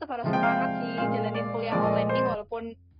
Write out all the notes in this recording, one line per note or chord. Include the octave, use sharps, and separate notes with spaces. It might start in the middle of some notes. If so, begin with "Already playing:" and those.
C3 F3 G#3
G5
F5
G5
A#2 G#3 F5
D5
A#2 F3 G#3 D5
D#5
D5
C5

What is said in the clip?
tetap harus semangat sih jalanin kuliah online ini walaupun